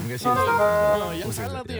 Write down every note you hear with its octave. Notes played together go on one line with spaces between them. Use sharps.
B3
C5
A#4
G#3